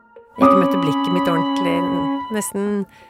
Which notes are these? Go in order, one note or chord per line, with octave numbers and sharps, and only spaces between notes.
C4 C#4 C#5 B5 D6 D#6